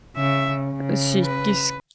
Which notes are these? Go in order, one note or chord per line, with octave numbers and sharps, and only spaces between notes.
C#3 E5
C#3
B4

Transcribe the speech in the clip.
psykisk